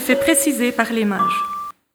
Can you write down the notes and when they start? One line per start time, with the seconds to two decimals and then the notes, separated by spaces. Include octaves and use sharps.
0.12 C#5
1.19 D6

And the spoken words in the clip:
fait préciser par les mages.